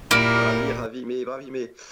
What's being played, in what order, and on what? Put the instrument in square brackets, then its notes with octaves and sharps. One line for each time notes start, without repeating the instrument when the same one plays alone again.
[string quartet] A#2 G3 A#4 [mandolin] A#3 E4